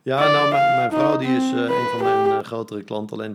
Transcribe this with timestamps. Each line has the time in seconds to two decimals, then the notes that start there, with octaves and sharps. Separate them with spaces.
0.20 D5
0.54 F5
0.92 D#4
1.24 C4
1.70 B4
2.03 G4